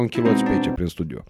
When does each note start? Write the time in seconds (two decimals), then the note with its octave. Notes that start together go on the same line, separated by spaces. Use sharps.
0.15 E4
0.25 B2 G#3 C4 D#4
0.46 D4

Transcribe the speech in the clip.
în chiloți pe aici, prin studio.